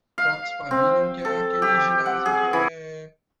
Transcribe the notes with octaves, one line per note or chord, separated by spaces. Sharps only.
F5
C4
A4
G4
F#5
G#4
E3